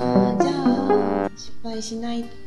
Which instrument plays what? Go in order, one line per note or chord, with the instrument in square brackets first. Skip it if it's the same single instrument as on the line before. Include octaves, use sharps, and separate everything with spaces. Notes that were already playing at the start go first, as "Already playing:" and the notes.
Already playing: [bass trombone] B2
[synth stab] G3
F4
[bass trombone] G2 [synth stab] B3
[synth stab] G#4